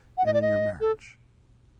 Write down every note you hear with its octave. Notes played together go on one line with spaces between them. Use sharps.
F#5
D#5
D5
D#5
A4